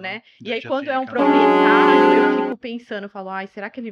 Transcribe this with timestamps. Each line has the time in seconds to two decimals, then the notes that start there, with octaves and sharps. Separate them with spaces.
1.18 F#3 G#3 C#4 D4
1.85 C4